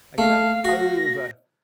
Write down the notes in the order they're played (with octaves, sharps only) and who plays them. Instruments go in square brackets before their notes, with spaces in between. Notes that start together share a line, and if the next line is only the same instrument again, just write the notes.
[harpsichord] A3 [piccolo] F5
[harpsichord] F#4 [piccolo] A#6